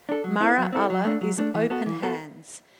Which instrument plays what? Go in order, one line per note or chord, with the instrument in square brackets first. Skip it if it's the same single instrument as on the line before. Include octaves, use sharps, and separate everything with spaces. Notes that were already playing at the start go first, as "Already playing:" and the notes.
[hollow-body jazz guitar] D4 A4
F#3
C4 E4 A4
F#3
C4 E4 A4
F#3
A3 D4
F#3
A3 D4
E3
B3 F#4 A4
E3
B3 F#4 A4